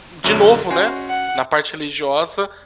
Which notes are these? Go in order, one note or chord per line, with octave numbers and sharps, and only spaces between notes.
F#2 B2 D3 A3 A4 C#5
G#3 C#4 F#4 C5
F#5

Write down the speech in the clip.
De novo, né? Na parte religiosa,